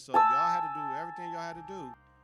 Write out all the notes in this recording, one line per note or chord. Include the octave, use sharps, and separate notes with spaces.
G#5 A5 E6